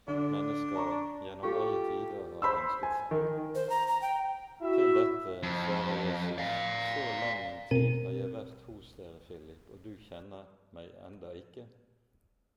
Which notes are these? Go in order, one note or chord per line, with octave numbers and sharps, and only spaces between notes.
D3 D4
A5 A#5 C#6
F4 G4 A4 C#6
C5 B5 C6 E6
G#5
D#3
C5
A#5
A#5
G5
E4 F#4 E5
F2
D5 F5
B2 C4 A#4 D#7